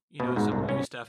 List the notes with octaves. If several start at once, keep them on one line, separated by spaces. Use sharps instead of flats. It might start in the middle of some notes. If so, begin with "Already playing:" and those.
B2
G#2
C2
C#4